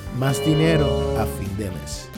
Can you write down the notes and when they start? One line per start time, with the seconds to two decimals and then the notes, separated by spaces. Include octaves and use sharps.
0.21 C#3 D5
0.60 D2 C#4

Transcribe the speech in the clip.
más dinero a fin de mes.